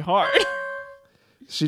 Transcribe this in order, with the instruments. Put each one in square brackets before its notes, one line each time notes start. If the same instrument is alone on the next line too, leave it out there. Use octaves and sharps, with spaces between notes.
[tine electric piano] C#5 C6 G6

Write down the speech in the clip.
hard. she